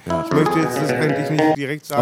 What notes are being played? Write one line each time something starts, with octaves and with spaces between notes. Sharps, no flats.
E4
F2
G#4
B2
C#3
B2
C#3
D#3